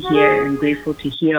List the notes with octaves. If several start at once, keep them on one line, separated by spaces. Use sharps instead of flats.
F#4
G#4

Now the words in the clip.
here and grateful to hear